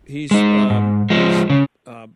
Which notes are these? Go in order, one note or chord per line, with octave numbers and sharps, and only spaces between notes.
G#3 D#4
G#2
F3 G#3
C#3